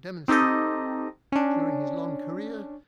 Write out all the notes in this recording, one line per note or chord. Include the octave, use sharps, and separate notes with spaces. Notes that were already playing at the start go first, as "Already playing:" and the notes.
C4 D#4 G4 A4 D#5
C#4 D4